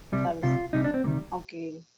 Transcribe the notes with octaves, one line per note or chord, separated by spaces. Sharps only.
C2 C3 G3
C2 C3 G3 F4
C2 C3 G3 D#4
D4
C4
D2 C3 D#3 G3 A#3